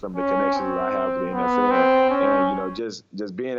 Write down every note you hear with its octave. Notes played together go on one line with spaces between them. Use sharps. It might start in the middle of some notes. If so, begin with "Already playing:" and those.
C#4
C4
B3
C4
C#4